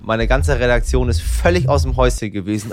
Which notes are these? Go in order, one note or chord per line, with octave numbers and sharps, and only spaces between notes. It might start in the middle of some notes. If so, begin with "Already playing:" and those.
F#1
E2
D#1
D1
B1
E2
A1
F2
C3
E2
G#1
G1